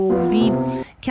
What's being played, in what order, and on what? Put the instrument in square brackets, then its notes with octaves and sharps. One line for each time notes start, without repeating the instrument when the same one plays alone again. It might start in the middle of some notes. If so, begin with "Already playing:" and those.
[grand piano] B3 F4
C3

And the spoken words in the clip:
ouvi, que